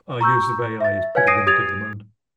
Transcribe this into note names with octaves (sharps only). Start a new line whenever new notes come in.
A#5 C#6 E6 G6
E5 A6
B4 C#5 F5 G#5 G#6
D#6 A#6 C7 D7 D#7
G4 D#6 G#6 A6 F7